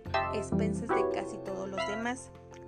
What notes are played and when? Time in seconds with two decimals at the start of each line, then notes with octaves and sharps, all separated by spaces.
0.14 G4 D#5 E5 A5 C6 E6
0.52 F2 E3 G3
0.89 E4 F#4 G4 B4 C#5
1.78 E5 F5 B5 F6 B6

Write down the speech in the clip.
expensas de casi todos los demás.